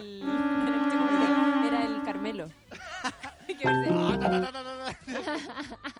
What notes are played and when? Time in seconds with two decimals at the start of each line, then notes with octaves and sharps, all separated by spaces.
0.23 C#4 D4
3.64 C3 A5 G6
3.86 F3 D#4
4.09 C2
4.25 F#3 F5